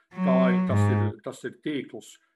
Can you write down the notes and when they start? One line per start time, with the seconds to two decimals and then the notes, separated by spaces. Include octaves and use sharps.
0.14 F#3
0.72 G#2